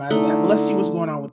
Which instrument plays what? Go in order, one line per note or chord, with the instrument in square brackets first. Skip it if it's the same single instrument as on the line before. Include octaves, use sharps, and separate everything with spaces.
[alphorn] D3 [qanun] A3 [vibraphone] D#4 E4 A#5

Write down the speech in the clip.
out of that. But let's see what's going on with